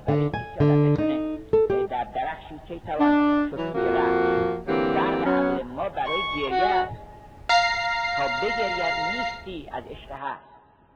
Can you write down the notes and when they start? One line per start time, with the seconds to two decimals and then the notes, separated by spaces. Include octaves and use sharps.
0.08 D3
0.34 G#5
0.60 D3
0.98 D#4
1.53 A4
1.70 G4
2.99 D4
3.56 E3 F#3
3.75 F2 F3 A#3 F#4
4.67 D3 E3 F#3 A#3 C4 G4
5.25 F#3 B3 C#4
6.07 C#6
6.50 F#4
7.49 F5 A#5 C7